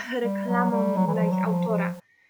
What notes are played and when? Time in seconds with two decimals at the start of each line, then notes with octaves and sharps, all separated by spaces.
0.24 G3
0.48 F#3
0.72 G3
0.96 F#3
1.07 E3
1.15 F3
1.33 F#3
1.46 F#3
1.51 F3
1.69 F3